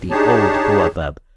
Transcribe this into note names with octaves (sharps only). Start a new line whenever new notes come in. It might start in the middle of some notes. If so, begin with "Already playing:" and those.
D4 D#4 G4 G#4 C#5 A5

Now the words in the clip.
the old Baobab,